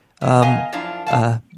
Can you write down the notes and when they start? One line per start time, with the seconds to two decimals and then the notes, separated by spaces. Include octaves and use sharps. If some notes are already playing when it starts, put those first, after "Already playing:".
0.21 E3 B3
0.42 B3 D#5 F5 G#5 A#5
0.72 F#2 F3 D4 E4 F5 A#5
1.06 D3 D#3 F5 A5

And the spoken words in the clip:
um, uh,